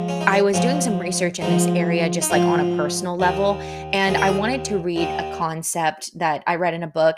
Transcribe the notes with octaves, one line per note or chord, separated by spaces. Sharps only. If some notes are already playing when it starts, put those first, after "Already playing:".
Already playing: G#2 F3
C#4
D#4
C#4
G#2 F3 C#4
G#2 F3 D#4
D#4
G#2 F3 F4
D#2 D#3
D#2 D#3 G#4
A#4
G#4
D#2 D#3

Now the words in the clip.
I was doing some research in this area, just like on a personal level. And I wanted to read a concept that I read in a book.